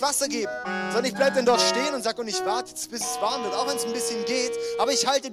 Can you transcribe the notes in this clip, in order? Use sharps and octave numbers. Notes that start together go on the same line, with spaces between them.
D4
B3 D#5
F#3 G3 G#4 G5 C#6
D3 G#5
C#4 F#4 C#5 E5 A#5 D#6
F#4
A#4 F#5